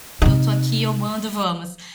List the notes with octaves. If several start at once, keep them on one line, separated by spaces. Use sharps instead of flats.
C3 D#4